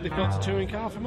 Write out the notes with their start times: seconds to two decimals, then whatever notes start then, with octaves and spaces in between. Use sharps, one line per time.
0.11 D#3
0.17 G3
0.24 G2